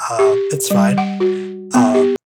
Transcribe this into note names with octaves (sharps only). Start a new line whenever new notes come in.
G4
G3
F#5
F#4
B3
G4